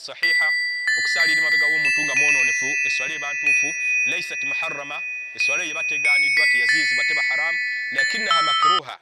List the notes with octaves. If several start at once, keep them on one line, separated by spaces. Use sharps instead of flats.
B6
A6
B6
B6
E7
D#7
E7
D#7
D#7
D#7
C#7
B6
A6
A6
E6
D#6